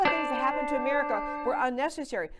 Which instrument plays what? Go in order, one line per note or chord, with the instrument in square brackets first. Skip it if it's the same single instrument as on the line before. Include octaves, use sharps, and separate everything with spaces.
[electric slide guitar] D4 C5